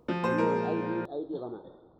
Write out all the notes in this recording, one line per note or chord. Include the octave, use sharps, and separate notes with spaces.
F3
A#2 C5
G#3 A#4